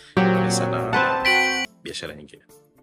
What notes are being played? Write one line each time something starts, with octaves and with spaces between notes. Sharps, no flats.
A#2 F#3 C4 G4
C4 B4 F#5 A5
F#4 G5 B6 D7 F#7